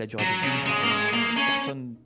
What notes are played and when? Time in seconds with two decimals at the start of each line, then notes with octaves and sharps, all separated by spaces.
0.20 F#3
0.43 C#3
0.66 G#3
0.83 A#3
0.90 G#3
1.13 A#3
1.37 C#4